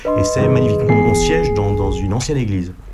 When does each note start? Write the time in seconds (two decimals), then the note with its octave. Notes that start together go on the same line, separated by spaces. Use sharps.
0.05 D4 B4 D#5 C6
0.38 F1 G2 D#3 G#4
0.89 E3 B3 G#5 C7